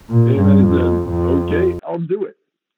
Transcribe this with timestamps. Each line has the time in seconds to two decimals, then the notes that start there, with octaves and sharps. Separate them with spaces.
0.10 A#2
0.38 G2
0.67 F2
1.09 F2